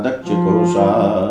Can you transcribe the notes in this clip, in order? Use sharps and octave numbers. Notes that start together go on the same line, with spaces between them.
F3